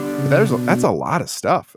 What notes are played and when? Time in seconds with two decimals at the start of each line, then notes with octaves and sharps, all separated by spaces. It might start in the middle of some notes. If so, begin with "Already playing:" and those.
Already playing: D3 G3 B3 D4
0.18 C#3
0.47 B2